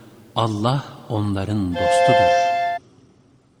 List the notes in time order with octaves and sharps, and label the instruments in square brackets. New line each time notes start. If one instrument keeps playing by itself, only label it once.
[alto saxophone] C5 [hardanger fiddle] F5 A5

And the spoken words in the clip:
Allah onların dostudur.